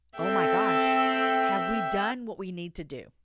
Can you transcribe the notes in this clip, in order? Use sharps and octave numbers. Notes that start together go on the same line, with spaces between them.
C4 A4 E5 G5